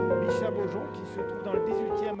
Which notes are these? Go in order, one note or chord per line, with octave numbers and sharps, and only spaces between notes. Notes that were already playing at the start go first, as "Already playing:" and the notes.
Already playing: G#2 F3 A#3 F#4 A#4
C5
B4
A#4
A4
G4
G#4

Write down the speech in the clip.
Bichat-Beaujon, qui se trouve dans le 18e